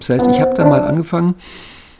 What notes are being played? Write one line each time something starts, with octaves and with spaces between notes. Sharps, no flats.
B3
C4
D4